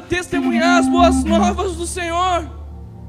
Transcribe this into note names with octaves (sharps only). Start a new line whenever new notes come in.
C#4
C4
A#3
C4
G#3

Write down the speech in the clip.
testemunhar as boas novas do Senhor.